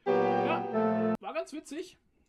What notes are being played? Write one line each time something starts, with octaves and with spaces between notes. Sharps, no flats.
A#2 F#3 B3 G4
A#2 F3 A3